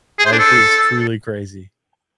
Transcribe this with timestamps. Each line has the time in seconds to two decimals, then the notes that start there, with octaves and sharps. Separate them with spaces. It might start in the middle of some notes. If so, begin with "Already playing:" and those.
0.19 G#4
0.26 C5
0.32 D4
0.39 A4